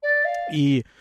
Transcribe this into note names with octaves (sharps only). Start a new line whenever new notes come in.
D5
F5